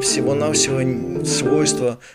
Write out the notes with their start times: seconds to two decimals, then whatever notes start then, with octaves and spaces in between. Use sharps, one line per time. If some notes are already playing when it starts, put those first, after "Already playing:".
Already playing: G4
0.08 A3 D#4
0.24 A2
0.39 A3 D#4
0.54 F2 G4
0.69 C3 F3
0.85 F2
1.00 C3 F3
1.15 D#3 A4
1.31 A3 D4
1.46 D#3 G4
1.61 A3 D4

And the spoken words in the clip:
всего-навсего свойство